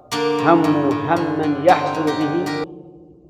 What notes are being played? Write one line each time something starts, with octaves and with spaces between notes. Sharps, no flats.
D3 A#3 D4
G2
G2
G2
D3
D3
D3 C4 D#4
D3
D#4 G4
D3
D3 G4 A#4